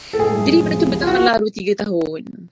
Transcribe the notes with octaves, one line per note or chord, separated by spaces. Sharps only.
A4
A2 G#4
G#3
A2
F3
C2
C2
F4
F#4